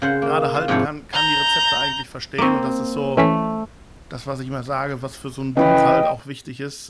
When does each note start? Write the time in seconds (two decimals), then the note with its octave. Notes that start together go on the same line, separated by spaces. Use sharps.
0.02 C#3 C5 F#5
0.22 A#3
0.54 F4
0.68 G#2 C3 F3 D4 E4 C#5
1.13 A#5 G6
2.39 A#3 C4 C#6 D6
3.17 E3 A3 C#4 B6
5.57 C#3 E3 C#4 B4 D#5 G5